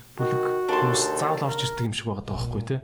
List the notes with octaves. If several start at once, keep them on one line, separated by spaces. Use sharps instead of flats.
D#3 F#4
D#2 D4 A4 C6
A#4